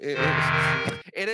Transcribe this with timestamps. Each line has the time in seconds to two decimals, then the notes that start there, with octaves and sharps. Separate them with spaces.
0.14 F2 C3 D#3 C5
0.52 A#4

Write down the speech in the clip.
eh, eh, era